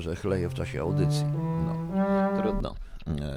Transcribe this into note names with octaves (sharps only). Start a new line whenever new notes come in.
C3
D3
E3
G3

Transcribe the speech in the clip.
że chleję w czasie audycji. No. Trudno.